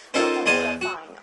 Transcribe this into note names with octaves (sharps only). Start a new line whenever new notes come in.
C#4 D#4 F4 A4 A#4 C5
E2 G#4 C5 D#5 A5 D#6
F#4